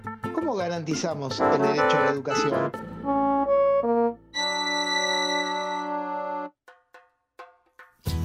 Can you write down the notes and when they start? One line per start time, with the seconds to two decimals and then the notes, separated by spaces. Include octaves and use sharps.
1.39 D3 G3 A#3 C4 D4 E4
1.58 F#3 A3
1.77 C4 A4 B4 D5
2.30 G#4 A4 E6 F#6
2.51 E3 G#3 A#3 E4 F4
3.05 C#4
3.47 C#5
3.83 A#3
4.36 F#3 D4 B6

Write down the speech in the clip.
¿Cómo garantizamos el derecho a la educación?